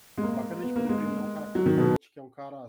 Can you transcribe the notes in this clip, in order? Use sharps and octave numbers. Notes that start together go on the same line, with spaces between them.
G#3
A#3
B3
A#3
G#3
F#3
D#3
B2